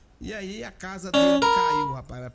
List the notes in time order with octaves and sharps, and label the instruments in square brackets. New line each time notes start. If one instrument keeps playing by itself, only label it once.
[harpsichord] C#4 [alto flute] D5
[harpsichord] A#4 [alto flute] B5